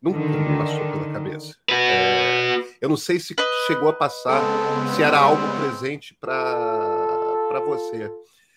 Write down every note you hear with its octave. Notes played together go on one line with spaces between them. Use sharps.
D3 D#3
F#4 B4
B4 D#5
C#3 G#3 B3 C4 A4
G3
F4 A4